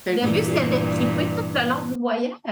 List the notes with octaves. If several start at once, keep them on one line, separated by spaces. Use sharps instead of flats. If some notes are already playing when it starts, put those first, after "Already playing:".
G2 A#2 E3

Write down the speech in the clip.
Le but, c'était de triper tout le long du voyage.